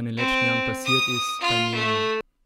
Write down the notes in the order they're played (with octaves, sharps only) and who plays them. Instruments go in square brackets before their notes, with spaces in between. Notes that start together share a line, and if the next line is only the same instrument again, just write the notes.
[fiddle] C4
D#6
F4
A3